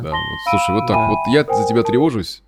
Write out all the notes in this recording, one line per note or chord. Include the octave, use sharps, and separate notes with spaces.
A5 C6 A#6 G7
F5 B5 E6 D7 D#7
E5 G5 G#5 B5 D#7
A#4 C5 G5 G#5
A#4 A5